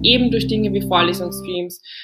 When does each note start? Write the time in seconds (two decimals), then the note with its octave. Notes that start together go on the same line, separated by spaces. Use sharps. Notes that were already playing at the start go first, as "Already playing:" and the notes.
Already playing: C2 E3
0.29 C3
0.64 G3
0.99 G3 D6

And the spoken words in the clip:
Eben durch Dinge wie Vorlesungsstreams,